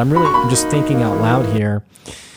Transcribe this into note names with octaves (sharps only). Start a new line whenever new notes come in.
F#4 B5
C#6
A#3 B5
D#4
D#4
A#3
E3
E3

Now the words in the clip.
I'm really, I'm just thinking out loud here.